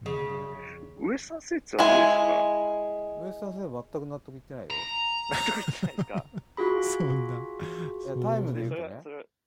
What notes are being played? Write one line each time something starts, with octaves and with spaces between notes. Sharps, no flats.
C#3
G#3 E4 G#5
A#5
F4 F#4 G#4 B5